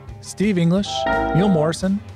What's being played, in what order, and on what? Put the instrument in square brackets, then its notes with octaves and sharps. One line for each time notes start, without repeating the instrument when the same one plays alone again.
[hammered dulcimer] A#4 E5 G5
[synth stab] A1 A#4 [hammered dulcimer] A2 B3 E4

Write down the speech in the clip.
Steve English, Neil Morrison,